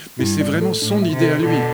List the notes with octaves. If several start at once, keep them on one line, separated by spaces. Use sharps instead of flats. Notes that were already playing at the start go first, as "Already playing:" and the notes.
G2 E4
D5
A2
A4
A2 D4
E5
C3
A4
B2 D3 A4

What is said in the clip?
mais c'est vraiment son idée à lui.